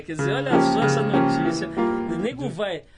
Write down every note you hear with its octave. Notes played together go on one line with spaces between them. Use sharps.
C#3
F3 A#3 C#4 G4
C#3
F3 A#3 C#4 G4
E3
G3 A#3 F4
E3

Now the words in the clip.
Quer dizer, olha só essa notícia. Nego vai.